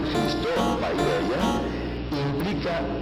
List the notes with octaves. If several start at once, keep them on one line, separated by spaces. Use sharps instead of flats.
D3 F4
F#3 A#3 C#4
D3 F4
F#3 A#3 C#4